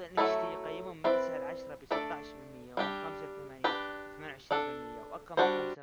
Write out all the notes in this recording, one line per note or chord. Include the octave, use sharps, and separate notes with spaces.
F#3 A3 E4 A4
C4 E4 B4 D5
A3 D4 A4 D5
G3 D4 G4
D4 G4 B4 D5
D4 A4 D5
G3 D4 F#4 C5